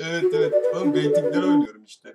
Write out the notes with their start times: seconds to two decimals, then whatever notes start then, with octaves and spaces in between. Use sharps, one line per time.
0.21 F#4
0.32 A4
0.42 B4
0.52 D5
0.63 B4
0.83 D4
0.93 F#4
1.03 A4
1.12 D5
1.23 B4
1.33 D4
1.44 D4